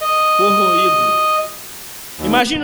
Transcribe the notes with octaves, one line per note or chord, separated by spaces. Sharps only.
D#5
D#2